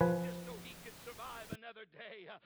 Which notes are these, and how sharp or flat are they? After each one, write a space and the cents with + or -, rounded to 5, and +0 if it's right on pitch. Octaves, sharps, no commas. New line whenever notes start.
F3 +0 B4 -5 G#5 +10